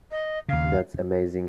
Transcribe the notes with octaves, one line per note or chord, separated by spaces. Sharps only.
D#5
D#2 C#3 F5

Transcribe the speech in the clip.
That's amazing.